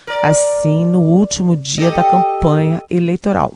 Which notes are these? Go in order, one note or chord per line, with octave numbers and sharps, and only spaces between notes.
A#4 D5
G4 A4 D#5